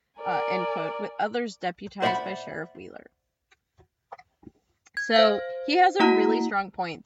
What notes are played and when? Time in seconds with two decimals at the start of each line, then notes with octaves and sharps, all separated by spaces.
0.22 A#4 D5 G#5
2.02 C5 D5 E5 F#5 B5
4.97 G#6
5.16 C5 F5
6.00 A#3 E4 F#4 F#5 A#5